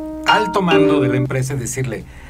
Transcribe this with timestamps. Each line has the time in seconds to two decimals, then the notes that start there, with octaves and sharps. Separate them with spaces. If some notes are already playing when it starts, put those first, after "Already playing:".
Already playing: D#4
0.28 A#5 F6
0.71 D4 G4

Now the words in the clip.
alto mando de la empresa y decirle,